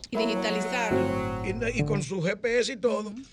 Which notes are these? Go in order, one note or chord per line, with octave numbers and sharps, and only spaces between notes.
F#3 A#3 E4
G1 A2 C4 F#4
D3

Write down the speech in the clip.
Y digitalizarlo. y, con su GPS y todo.